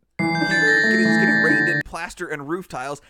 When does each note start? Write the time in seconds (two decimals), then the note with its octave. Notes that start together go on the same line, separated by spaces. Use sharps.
0.19 E3 C7
0.35 G6
0.41 D4
0.51 A6
0.62 A4
0.68 A#6
0.83 A3
1.05 E3
1.28 D4
1.49 D3